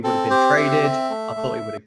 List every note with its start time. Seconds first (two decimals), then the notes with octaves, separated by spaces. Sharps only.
0.04 C4 A4
0.30 G4 C5
0.56 C4 E5
0.83 C4
1.10 A3
1.36 A3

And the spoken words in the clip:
would have been traded. I thought he would have